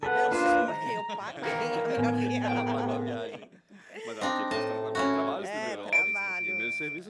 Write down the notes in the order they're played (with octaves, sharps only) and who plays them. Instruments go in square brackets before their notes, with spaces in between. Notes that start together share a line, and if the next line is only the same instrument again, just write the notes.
[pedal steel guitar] A4 B4 F#5
A#3 D4 F4 B4 C5
A#5
[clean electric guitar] D#3 E3 A#3 [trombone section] A#4 [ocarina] A#5
[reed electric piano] A2 B3 [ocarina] G#5
[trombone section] F2 G#2 A3 [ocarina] A#4 [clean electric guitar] G5
[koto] C4 D4 D#4
A2 D#5 A5
C#4 E4 F#4
[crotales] D7